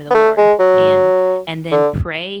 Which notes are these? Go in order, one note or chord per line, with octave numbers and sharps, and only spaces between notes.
B3
A3
G#3
F#3
D3